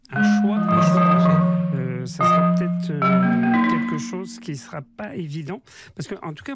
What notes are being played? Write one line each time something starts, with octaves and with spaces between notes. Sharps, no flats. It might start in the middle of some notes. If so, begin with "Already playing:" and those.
G#3
F3
F3
D#3
F3
F3
D#3
F3
F#3
A#3
A#3
D#4
D#4